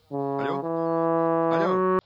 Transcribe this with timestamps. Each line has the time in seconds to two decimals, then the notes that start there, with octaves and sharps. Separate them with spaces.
0.12 C#3
0.63 E3
1.66 F#3